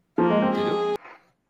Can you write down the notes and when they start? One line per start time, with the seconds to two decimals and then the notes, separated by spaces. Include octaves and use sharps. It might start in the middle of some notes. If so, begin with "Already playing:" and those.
0.18 F3 A#3
0.30 G#3
0.42 C4
0.54 G#4